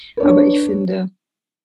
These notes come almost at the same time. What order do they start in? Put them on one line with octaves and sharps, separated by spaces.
B4 C#5 D4